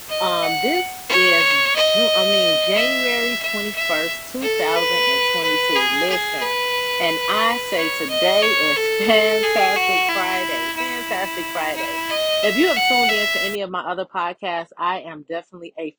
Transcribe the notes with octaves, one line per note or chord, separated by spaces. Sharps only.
D#5
F#5
C#5
D#5
E5
E5
E5
A4
B4
B4
G#4
G#4
B4
C#5
D#5
C#5
A4
G#4
F#4
E4
E4
E4
D#5
E5
F#5
E5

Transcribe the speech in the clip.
Um, this is June, I mean January 21st, 2022. Listen, and I say today is Fantastic Friday. Fantastic Friday. If you have tuned in to any of my other podcasts, I am definitely a